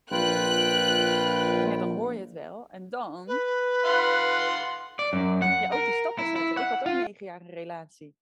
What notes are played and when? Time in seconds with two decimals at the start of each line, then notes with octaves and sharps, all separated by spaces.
0.12 A#1 F4 B4 G5 F#6
3.27 B4
3.84 F5 F#5 C6
4.99 D5
5.13 F#2
5.42 F#5
5.72 A#4
6.18 E4
6.36 E4
6.57 F#5
6.86 F4